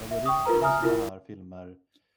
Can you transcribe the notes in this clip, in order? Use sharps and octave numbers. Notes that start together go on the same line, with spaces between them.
E5
G5 C#6 D#6
F4 A#4 B4 A#5
E5 G#5 A#5 D#6 F6
E4 F4 A#4